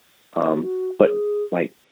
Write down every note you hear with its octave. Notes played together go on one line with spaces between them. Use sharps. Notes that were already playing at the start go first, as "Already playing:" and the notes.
F#4
F#4
G#4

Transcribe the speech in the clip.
um but like